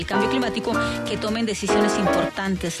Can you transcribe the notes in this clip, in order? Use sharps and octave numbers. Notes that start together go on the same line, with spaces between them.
C3 G4 B4 A#5 B5 F#6
A#2 D4 D6 F6
G#3 A#3 C4 E4 F#4 G#4
C#4 E4 A#4 C#5 D5 G5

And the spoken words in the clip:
el cambio climático que tomen decisiones importantes